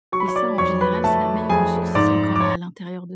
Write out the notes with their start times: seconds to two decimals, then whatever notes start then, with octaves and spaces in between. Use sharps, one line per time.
0.12 F#3 C#6
0.20 B5
0.28 C#5 C#6
0.36 D5 D6
0.58 F2 C#5 C#6
0.81 B4 B5
1.04 A3 A4 A5
1.49 F2 G#4 G#5
1.95 G#2 D5 D6
2.36 D6
2.40 C#5